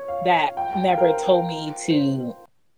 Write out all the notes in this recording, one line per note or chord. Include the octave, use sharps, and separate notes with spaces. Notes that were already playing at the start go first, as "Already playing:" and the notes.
Already playing: C#5
F5
G5
G5
F5
A#4
C5
C5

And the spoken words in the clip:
that never told me to